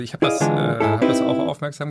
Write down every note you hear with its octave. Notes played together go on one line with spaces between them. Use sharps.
E4 G#4 D5 D#5 F5
D3 E3 G#3 D4 F4
G#2 G#3 E4 A4
C4 D#4 E4 G4 B4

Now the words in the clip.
ich habe das, äh, hab das auch aufmerksam